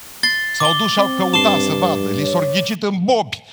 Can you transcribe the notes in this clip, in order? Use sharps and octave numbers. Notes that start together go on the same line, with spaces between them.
C6 A6
D6 G7
C4
G2 A5 C6
C#5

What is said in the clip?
S-au dus și au căutat să vadă. Li s-au ghicit în bobi.